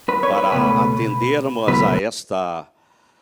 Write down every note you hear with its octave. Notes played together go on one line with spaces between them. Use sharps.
B4
C#5
B4
C#2 B2 A3 B4
C#2 B2 F#3 A3 B4